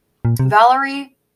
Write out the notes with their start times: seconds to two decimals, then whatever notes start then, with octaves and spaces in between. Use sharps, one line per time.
0.25 A#2
0.39 C3